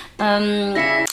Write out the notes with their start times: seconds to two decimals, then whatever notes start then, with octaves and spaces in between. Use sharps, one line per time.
0.19 C5
0.75 C#3 G3 E4 E5 A#6 C#7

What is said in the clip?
ähm,